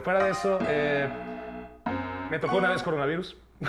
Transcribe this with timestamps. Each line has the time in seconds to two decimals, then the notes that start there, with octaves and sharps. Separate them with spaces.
0.20 D5 F5 G5 C6 D#6 A#6
0.60 B1 E5
1.86 F#2 C4
2.46 B3 F#5 C#6 C#7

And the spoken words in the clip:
fuera de eso, eh, me tocó una vez coronavirus.